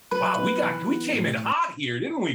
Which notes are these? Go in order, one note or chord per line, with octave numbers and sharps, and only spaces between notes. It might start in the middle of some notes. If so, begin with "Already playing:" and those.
F#3 B4
B3 D#4
E3
B3 E4
A2